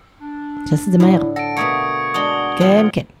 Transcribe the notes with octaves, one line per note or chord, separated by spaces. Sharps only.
D4
A2 D3 E4
A4 F#5 A#6 D7
B2 A3 A#3 C#6 D#6 G#6 C#7
G#3 D4 F#4 D#6 G7
A#2 D#3 F3 G#3 B3 F4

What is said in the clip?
שעשית את זה מהר. כן, כן,